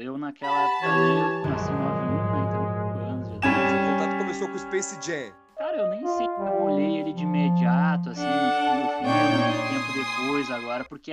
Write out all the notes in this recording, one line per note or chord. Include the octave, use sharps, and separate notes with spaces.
G4 F#5 A5 B5
E3 G4 C#5
A#1 F#2 D3 G#3
G#2
G3 C#4 G#5 E7
D#5
F4
G3
F3
D4 A4 F#5
A#2 D4 D#4 C#5 G5 G6
G#5 C6 D#6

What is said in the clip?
eu naquela época ali, eu nasci em 91, né, então anos de... Seu contato começou com o Space Jam. Cara, eu nem sei, eu olhei ele de imediato, assim, no fi o filme, um tempo depois agora, porque